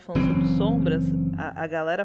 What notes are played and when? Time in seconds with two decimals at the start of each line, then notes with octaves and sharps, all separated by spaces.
0.15 F#1 E3 C4 C#4